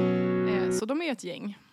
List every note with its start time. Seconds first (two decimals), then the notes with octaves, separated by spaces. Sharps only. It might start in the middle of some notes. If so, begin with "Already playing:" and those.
Already playing: B2 F#3 C#4